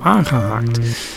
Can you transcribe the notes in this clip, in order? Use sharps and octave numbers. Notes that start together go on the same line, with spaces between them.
D5
A#2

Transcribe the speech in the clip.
aangehaakt.